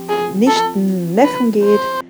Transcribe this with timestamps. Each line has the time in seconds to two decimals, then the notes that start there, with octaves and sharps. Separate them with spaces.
0.09 G#4
0.47 A4
1.24 B4
1.63 C5